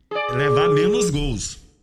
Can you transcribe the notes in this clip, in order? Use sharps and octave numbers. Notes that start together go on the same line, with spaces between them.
G#4 D5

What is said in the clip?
levar menos gols.